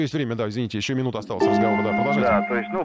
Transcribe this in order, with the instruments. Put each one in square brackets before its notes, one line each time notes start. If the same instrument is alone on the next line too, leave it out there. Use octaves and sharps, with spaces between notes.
[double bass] G#3 [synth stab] E4 G4 A5 [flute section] F5